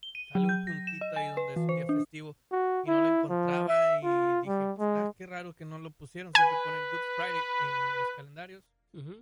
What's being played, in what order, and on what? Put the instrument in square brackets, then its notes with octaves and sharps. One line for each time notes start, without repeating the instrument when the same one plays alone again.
[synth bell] G7
D#7
F#3
G6
A#6
E7
D#5
G#5
B4
E3
C5
D4
[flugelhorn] F#4
E4
F3
E5
F4
G3
G#3
[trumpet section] B4 [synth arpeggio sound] G#5